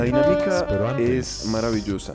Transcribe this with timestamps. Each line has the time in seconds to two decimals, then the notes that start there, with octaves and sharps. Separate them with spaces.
0.11 D4
0.66 D4
0.84 C#4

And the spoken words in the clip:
La dinámica Pero antes, es maravillosa.